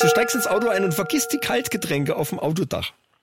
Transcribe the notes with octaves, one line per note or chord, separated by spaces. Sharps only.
A#4 F#5 F6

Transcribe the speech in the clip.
Du steigst ins Auto ein und vergisst die Kaltgetränke auf dem Autodach.